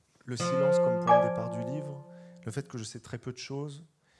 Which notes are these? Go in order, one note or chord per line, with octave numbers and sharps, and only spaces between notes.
F3
D5 G#5 D6